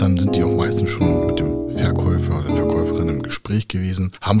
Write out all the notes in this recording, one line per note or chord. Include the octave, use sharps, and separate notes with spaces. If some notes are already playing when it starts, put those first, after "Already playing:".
Already playing: C4
G#2 G#3 B3 F4 G#4
B1 B2 B3 D4 E4 G#4
F2 C3 G#3 B3 F4
E2 B2 A3 D4 E4 G#4